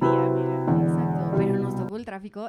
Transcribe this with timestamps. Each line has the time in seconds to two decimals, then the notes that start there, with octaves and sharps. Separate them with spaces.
0.01 C3 F#3 C4 E4 B4
0.67 E1 E2 D3
1.33 C2 B2 G3